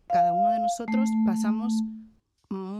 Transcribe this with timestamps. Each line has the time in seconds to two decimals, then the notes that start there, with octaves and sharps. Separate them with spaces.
0.10 F5
0.88 A3